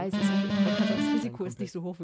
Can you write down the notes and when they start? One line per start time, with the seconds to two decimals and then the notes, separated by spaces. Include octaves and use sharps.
0.13 G#3
0.21 G3
0.50 G#3
0.57 G3
0.67 G#3
0.78 A3
0.97 D4